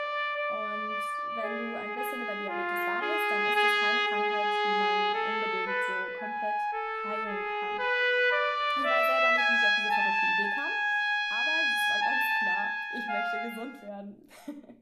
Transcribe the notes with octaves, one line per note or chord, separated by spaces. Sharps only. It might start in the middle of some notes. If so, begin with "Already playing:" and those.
Already playing: D5
D5
G#4
G#4
F4
G#4
G#4
G#4
A4
B4
G#5
A4
G#4
B4
D5
E5
G#5
A5
G#5
A5
G#5
F5